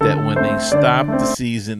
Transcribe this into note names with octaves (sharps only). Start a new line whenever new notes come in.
D3 A4
A3 C4 C5
D3 D5
A3 C4